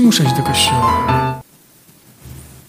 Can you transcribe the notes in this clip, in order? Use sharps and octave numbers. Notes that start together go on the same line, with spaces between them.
E3
F2 G#5
F1 G#5
F1 A5
C6
E1 B5
C3 A5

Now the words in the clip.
muszę iść do kościoła.